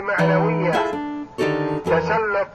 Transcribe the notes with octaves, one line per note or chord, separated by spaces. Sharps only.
E3 D#4 F#5 G5
E4 F4 G#4 A4 E5
D4
D3 D#3 D#4 G4 A4 C#5
F2 E3 G#4 A#4